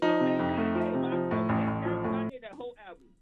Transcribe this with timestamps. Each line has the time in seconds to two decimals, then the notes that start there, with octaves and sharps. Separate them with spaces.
0.02 F3 D#4
0.20 C3
0.39 F2
0.57 A3
0.75 F3
0.94 C3
1.12 F3
1.31 A2
1.49 A1
1.67 A1
1.85 F3
2.04 A2